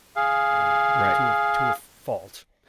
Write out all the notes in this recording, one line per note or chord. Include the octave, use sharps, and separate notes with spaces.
G#4 F5